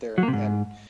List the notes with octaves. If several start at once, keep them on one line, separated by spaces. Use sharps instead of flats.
F#3
A#3
C3
G#2